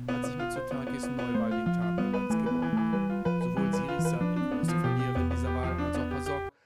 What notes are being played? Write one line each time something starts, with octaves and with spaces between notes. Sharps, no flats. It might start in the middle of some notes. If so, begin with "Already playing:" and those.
Already playing: B2
B3
B3
F4
C5
B3
B3
B3
B3
A3 C5
F4
F3 F4
F4
G3 B3
B4
E3 A3
B3 B4
E3
E3 A3
G3 B4
F4
F3 B4
B4
E3 G3
B4
F4
E3
B4
F3 D4
C4 D4
B3
E3
F3
B2 G4
G4
E2 B3
B3
G4
F3
D4
B3
G4
G4